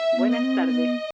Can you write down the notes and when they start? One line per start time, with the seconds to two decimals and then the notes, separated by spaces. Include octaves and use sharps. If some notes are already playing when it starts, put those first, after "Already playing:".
Already playing: E5
0.16 B3
0.30 D#5
0.38 B3
0.44 C4
0.70 B3 D#5